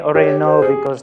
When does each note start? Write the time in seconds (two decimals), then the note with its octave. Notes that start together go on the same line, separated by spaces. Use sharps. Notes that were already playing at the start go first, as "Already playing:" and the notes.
0.15 G4 C#5
0.46 C5
0.62 G#4